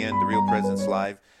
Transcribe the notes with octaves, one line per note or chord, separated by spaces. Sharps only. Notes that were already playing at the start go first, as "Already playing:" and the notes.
Already playing: G2 G3 B3
B5
A#5
G#5
B4
C#5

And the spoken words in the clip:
in to Real Presence Live.